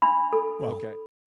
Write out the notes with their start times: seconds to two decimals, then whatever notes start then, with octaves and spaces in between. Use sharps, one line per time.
0.02 D4 B5
0.33 A4